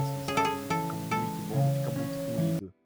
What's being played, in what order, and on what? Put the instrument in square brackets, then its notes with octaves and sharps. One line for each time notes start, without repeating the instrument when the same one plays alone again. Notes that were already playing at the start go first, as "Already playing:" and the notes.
Already playing: [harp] C#3 [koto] A4
[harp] C#4 [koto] G#4
[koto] A4
G#4
[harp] E3 [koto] A4
[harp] G#3 [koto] A4
[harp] C#3
C#4
E3